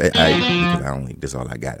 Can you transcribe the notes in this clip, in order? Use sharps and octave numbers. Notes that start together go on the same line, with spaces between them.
A#3
C#4
F3
B3
F3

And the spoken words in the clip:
I, I, because I only this is all I got.